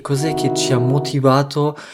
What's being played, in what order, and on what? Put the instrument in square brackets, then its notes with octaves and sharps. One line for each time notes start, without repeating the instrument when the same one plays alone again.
[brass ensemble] C3 D#3 D#4 E4 F#4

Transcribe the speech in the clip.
Cos'è che ci ha motivato